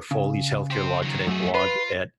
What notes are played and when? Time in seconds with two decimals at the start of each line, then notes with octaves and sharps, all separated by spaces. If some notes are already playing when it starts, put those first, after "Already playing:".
0.11 C#3
0.71 G4 C5
1.03 D#3 F#3
1.27 F#2 A3 G#4
1.55 F4 B4